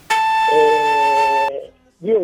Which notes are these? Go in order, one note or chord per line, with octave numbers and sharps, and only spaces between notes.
A5